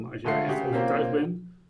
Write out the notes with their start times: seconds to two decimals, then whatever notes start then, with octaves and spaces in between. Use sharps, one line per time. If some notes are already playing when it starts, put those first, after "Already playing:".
0.25 D3 G#3 A3 F4 F#5 C7
0.48 C#3 F#4 G4
0.73 A#3 C4 C#4 F4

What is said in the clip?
Maar als je echt overtuigd bent